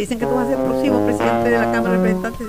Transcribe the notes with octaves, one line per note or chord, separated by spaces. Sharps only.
C#3
C3
G#2
A#2
A#2
F#3